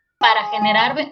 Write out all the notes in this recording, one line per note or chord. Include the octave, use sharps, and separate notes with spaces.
G#4
G#4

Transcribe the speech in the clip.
para generar